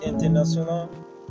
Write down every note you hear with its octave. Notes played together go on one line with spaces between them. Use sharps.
A3
C#4
E3